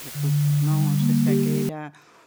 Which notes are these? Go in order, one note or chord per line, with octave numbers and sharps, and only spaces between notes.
D3
D3
G3
A#3
G4